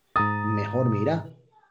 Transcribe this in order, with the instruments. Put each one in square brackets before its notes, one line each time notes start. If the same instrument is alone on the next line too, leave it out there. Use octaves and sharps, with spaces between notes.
[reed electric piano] G#2 A#5 A6 [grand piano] D#6